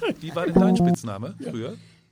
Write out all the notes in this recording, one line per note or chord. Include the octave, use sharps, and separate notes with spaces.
F#3 A#3
F3